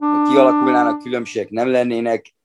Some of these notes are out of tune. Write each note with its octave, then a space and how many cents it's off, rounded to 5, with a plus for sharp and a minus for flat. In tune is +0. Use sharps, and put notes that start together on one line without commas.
D4 +15